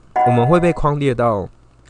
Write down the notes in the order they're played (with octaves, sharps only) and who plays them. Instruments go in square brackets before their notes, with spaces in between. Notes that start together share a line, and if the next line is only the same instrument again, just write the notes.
[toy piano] D#5 F#5 B5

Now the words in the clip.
我们会被框列到